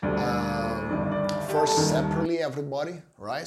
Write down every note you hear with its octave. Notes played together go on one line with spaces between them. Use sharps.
D2 D3 G3 D5
G1 G2 D#3 D5
D5
G4
A4
A4
D#2 D#3 G3 A#4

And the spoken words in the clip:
um, first separately everybody, right?